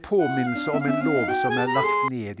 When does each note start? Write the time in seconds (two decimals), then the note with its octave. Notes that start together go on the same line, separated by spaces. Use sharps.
0.18 E4 F#5
0.47 F5
0.55 D4
0.73 C#4 E5
0.80 F5
0.87 C#4 E5
1.01 C4 F5
1.15 D#4
1.28 F#4 G5
1.48 G#4 G#5
1.55 G4 A5
1.66 A#5
1.74 A4 B5
1.83 G#4 C6